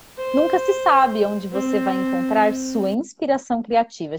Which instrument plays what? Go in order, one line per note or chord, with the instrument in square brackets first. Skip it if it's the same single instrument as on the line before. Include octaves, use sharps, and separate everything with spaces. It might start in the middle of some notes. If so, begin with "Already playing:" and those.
[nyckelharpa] C5
C4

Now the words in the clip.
Nunca se sabe onde você vai encontrar sua inspiração criativa.